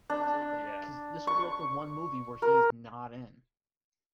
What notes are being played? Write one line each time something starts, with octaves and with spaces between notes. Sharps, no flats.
D4
C#6
A#4